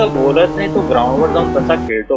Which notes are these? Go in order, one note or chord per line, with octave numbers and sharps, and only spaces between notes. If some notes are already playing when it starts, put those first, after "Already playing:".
Already playing: D3 G4
D#3
D#3
D#3
D#2
D#3
D#2 G#4
G4
E2 F#4
E2